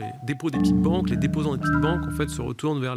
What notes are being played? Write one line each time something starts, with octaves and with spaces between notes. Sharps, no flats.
F#5
D#2 A2 F#3 G#3 A#3 D4
D#3 E3
D2 D#3 D4 E6 G6
B5 F6